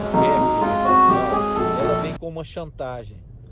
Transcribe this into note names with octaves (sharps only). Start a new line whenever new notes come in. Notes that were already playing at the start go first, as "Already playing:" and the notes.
Already playing: B1 G#3
B1 D#4
B1
G#3 F4
C4 F#4
B1 G4
G#3 G#4
A#1 A4
A#1 A4